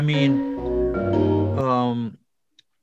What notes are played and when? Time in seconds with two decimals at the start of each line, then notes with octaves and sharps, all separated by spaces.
0.14 C#4 B4 C#5
0.58 A#1 B2
0.94 G2 A#2 G3
1.13 D#2 A#5